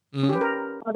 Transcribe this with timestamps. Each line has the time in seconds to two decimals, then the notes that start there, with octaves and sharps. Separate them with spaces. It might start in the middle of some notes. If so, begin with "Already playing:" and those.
0.23 C#4
0.29 G4
0.35 B4
0.41 A#4